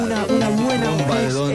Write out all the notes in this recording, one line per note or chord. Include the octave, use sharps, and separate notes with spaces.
G3
C4
C#3
A3
G5
A3
C#3
A#3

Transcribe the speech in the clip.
una, una buena bomba de es- dona.